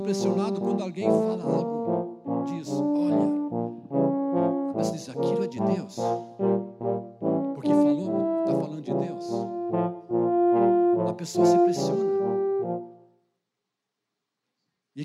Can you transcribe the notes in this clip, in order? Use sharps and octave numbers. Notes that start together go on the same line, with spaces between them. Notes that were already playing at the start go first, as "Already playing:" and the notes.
Already playing: G3
A#2 F3
A#2 G3
A2 E3 G3 A3
C#3 E3 G3 A#3
A2 F3
A#2 F3 C#4
C#3 G3 D4
A2 E3 G3
A#2 F3
C#3 E3 G3 C#4
A2 F3
A2 E3 G3
C#3 F3 A#3
A2 G3
A#2 F3
A#2 G3
A#2 G3
A2 E3 G3 C#4
A#2 G3 D4
A2 G3 E4
C#3 E3 G3
C#3 E3 G3 F4
A#2 G3
A2 F3
A#2 F3 F4
A#2 G3
A2 F3
A2 F3 F4
C#3 E3 G3 G4
A#2 G3
A#2 F3